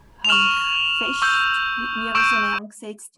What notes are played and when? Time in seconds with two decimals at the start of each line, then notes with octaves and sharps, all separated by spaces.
0.25 F7
0.29 C#6 F6 E7 F#7
1.22 C#6 E6 G6
2.15 C#6 E6 G6 D7 E7